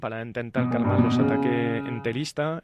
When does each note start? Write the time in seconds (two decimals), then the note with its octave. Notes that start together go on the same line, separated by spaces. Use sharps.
0.57 B2
0.71 A#2
0.84 G2
0.98 B2
1.12 B2
1.19 C#3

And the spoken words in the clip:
para intentar calmar los ataques enteristas.